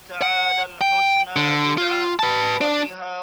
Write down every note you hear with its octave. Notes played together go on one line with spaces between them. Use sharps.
F#5
G5
D3
F4
B4 A5
D4